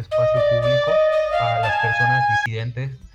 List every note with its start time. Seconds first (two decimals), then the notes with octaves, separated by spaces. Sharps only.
0.11 D#5
0.35 D5
0.62 D5
0.87 D#5
1.12 D#5
1.32 F5
1.63 A5
1.69 G#5